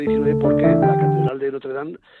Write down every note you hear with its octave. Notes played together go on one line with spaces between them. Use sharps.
D2 A3 A4
C#3
D2 D4 D5
E3 E4 E5
D3 G4 G5
D3